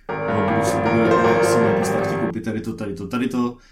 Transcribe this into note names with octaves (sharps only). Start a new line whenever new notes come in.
G#1 A#4
G2
G#1
F3
G#1 A#4
F3
C5
G#1 A#4
F3
G3
G#1
G#1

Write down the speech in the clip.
nebo budu, budu moje, si moje postava chtít koupit tady to, tady to, tady to,